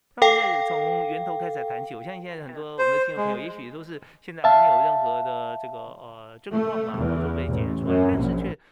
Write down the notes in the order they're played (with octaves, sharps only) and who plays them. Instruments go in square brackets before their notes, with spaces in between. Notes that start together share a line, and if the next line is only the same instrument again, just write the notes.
[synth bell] A4 F5 G5
[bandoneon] C5
G#3
[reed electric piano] E5 F5 A5
[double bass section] A3
E2
A1
F#2
A#1